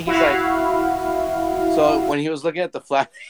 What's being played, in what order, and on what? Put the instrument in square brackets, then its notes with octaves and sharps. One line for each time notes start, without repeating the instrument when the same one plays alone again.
[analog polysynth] E4 F#4 F5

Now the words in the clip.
He's like, so when he was looking at the flag,